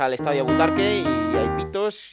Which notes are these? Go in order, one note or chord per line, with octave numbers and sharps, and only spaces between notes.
D#3
F2 D#4
C3 F4
F2 D#4
D#2 G4